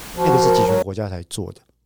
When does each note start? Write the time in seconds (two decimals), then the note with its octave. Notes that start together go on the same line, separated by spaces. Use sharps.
0.16 F3 F#4
0.42 A#4
0.67 F#3